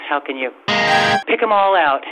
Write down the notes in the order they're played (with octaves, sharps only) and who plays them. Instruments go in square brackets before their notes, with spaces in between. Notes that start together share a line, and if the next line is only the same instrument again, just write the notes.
[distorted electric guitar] G#3 A#3
[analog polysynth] G5 G#6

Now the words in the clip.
How can you pick them all out?